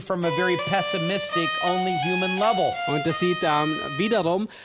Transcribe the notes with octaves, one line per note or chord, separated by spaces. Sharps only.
B4
D5
D#5
F#5
G#5
F#5
F5
D#5